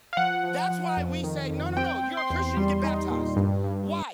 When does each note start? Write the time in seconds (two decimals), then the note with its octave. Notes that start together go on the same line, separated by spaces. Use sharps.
0.13 F5
0.17 F3 F#5
0.43 F3
0.70 F3
0.97 F2
1.24 D#3
1.50 F2
1.77 C4 G5
2.03 C4
2.17 C6
2.30 E2
2.57 G3
2.84 D#4
3.10 A#2
3.37 G2
3.64 G2